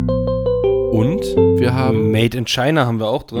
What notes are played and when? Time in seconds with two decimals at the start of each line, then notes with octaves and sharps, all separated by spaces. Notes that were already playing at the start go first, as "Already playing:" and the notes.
Already playing: A1 A2 F3 B3
0.09 C5
0.27 C5
0.46 B4
0.64 G4
1.36 G2 F3 C4 A4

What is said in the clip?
Und wir haben Made in China haben wir auch drin.